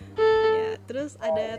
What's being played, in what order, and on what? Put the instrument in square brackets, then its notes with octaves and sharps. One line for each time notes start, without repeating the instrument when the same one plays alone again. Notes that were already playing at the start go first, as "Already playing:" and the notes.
[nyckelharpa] A4